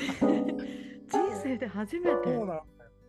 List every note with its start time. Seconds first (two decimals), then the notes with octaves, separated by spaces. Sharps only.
0.21 G#3 B3 C#4 D4 G4 D#5
1.13 G4 G#4 F#5 G#5 A5
2.05 F4 B4 C#5 D5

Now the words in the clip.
人生で初めて？そうなんだよ。